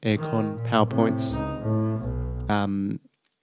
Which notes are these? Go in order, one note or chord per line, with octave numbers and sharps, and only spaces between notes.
D#3
A#2
A2 C3
C#2 D#4
A2
B1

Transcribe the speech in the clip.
aircon, power points, um,